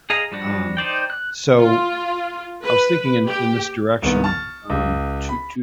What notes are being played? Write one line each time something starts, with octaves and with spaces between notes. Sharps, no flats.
G#4 D#5 F5 A#5
F3 G3 D4 F#4
D#4 C5 D5 G5
F#6
F4
B4
G4
C2 D#3 B3
A5 C#6 F6 A6
C#2
B5